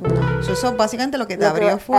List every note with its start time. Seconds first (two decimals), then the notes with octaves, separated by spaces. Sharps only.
0.05 C2 C3 E3 A4
0.22 B4
0.27 A#4
0.48 B4